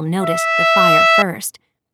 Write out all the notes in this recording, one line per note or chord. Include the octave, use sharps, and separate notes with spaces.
E5